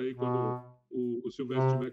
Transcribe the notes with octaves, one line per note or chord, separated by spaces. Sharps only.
B2
C3